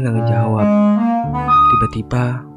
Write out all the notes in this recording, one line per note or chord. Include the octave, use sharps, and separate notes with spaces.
A#2
G#3
A#3
B3
D#6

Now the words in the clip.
nggak ngejawab. Tiba-tiba